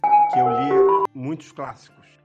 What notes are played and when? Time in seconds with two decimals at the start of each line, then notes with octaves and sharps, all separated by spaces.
0.04 G#5
0.33 F#5
0.46 A#4
0.71 G4
0.89 B5